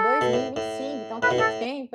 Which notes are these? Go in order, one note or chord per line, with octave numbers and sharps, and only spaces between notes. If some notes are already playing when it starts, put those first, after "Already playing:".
Already playing: A4
B2
A2
A2
A2 B4
B2
A2 A4